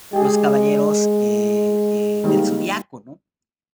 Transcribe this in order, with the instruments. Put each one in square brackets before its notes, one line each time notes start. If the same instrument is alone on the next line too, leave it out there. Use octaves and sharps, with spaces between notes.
[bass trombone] G#3 [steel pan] G4 G#4
[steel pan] D#3 G3 A#3